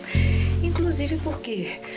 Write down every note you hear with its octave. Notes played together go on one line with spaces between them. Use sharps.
F1